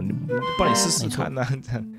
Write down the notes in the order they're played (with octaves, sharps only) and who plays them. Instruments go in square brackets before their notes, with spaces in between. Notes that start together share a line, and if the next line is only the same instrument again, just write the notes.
[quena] B4
C6
[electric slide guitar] G3 A#3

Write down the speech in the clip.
你你帮你试试看呢？